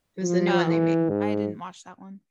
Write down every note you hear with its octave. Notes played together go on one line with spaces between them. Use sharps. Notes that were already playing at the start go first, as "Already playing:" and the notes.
F3
E3
G#2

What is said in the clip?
It was the new oh, one they oh, made. I didn't watch that one.